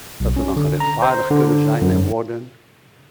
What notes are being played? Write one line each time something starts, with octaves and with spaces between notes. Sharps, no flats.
B1
C#4
D3
A#5
C5
D3
F#2